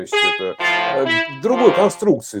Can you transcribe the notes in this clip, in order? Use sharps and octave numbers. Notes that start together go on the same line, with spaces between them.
G#4
A2 F3 F4
E4
F2 C3 F3 F4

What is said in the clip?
есть это э, другой конструкции,